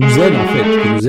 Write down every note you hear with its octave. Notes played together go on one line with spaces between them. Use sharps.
G#3
G#3
F#3
G#3
A3
G#3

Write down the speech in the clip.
nous aide en fait, qui nous